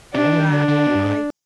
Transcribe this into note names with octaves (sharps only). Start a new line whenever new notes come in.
C3 D4
D#3
E3
D#3
D3 D4
D3
B2
G2
G#2